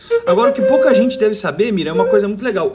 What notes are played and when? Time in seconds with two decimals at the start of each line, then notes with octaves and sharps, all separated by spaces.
0.11 A#4
0.27 C5
0.43 C#5
0.60 C5
1.94 A#4
2.06 C5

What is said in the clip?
Agora, o que pouca gente deve saber, Mira, é uma coisa muito legal.